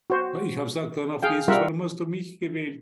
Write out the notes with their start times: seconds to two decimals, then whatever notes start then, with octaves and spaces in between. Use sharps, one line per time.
0.10 F#4 C5
1.23 G#4 F5 G5
1.48 G3 F4 A#4 E5 F#5